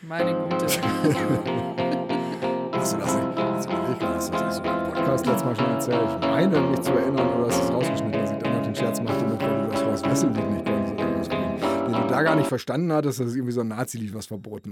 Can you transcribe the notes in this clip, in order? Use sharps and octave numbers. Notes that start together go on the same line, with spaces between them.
G#2 F3 C4
G#2 F3 C4
G#2 F3 C4
G#2 F3 C4
C3 F3 A#3
C3 F3 A#3
C3 F3 A#3
C3 F3 A#3
C2 C3 F3 G#3 E4
C2 C3 F3 G#3 E4
C2 C3 F3 G#3 E4
C2 C3 F3 G#3 E4
E2 E3 G#3 C4 F4
E2 E3 G#3 C4 F4
E2 E3 G#3 C4 F4
E2 E3 G#3 C4 F4
C#3 E3 A#3 C#4 E4
C#3 E3 A#3 C#4 E4
C#3 E3 A#3 C#4 E4
C#3 E3 A#3 C#4 E4
F2 C3 F3 A#3 C#4
F2 C3 F3 A#3 C#4
F2 C3 F3 A#3 C#4
F2 C3 F3 A#3 C#4
C#3 E3 G#3
C#3 E3 G#3
C#3 E3 G#3
C#3 E3 G#3
C#2 C#3 G3 C#4 E4
C#2 C#3 G3 C#4 E4
C#2 C#3 G3 C#4 E4
C#2 C#3 G3 C#4 E4
E2 C3 E3 G#3
E2 C3 E3 G#3
E2 C3 E3 G#3
E2 C3 E3 G#3
G2 G3 A#3 C#4 E4
G2 G3 A#3 C#4 E4
G3 A#3 C#4 E4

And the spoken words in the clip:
Meine Güte. Hast du das nicht, jetzt überleg ich gerade, hast du das nicht sogar im Podcast letztes Mal schon erzählt? Ich meine, mich zu erinnern, oder hast du es rausgeschnitten, dass ich dann noch den Scherz machte mit, weil du das Horst Wessel-Lied nicht konntest oder weswegen. Den du da gar nicht verstanden hattest, dass es irgendwie so ein Nazi-Lied, was verboten